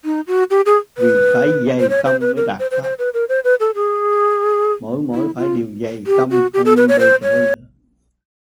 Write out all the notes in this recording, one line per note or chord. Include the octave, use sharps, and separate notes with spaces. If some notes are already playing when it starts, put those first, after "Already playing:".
D#4
F#4
G4
G#4
B4
C5
C#5
C5
B4
A#4
C5
C5
C5
B4
A#4
C5
B4
A4
G#4
E4
F4
G4
F#4
G4
A4
B4
C#5
C5
C#5